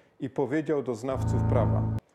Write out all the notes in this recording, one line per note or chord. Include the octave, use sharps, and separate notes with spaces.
A1 E2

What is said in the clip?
i powiedział do znawców prawa